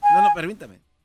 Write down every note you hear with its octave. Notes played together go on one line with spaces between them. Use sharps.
G#5